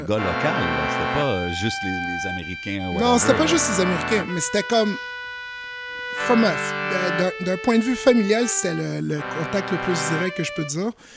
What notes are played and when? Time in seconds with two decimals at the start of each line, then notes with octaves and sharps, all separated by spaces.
0.16 B2 A3 C4 F5
0.54 G5
2.41 G5
2.78 G5
3.16 E2 B2 A3 D4 F5
3.53 D5
3.90 A4
4.28 B4
6.15 D3 G3 D4 A4
6.54 A4
8.41 G4
9.15 B2 G3 C4
9.90 C5
10.28 D5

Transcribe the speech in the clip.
des gars locaux. C'était pas juste les, les Américains. Non, whatever, c'était pas là. juste les Américains, mais c'était comme. From d'un, point de vue familial, c'était le, le contact le plus direct que je peux dire.